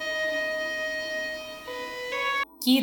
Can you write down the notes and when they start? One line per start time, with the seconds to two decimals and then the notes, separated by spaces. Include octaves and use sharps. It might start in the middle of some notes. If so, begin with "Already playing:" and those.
Already playing: D#5
0.32 D#5
1.67 B4
2.12 C#5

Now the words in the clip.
Que